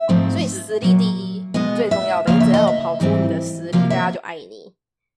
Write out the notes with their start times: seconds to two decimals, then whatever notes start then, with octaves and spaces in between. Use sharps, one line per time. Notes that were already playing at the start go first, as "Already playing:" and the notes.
Already playing: E5
0.09 G#2 F3 A3 C4
0.82 A#2 F#3 A#3
1.54 B2 G#3 B3 D#5
1.91 E5
2.27 F2 C#3 F3 A#3 F5
2.40 E5
2.54 D#5
2.67 E5
3.00 G#2 E3 G3 C4
3.73 C3 F3 A#3 F5
3.90 E5